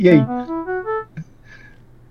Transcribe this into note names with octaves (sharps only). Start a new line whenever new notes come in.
A3
B3
E4
F#4
A4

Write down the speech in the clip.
E aí?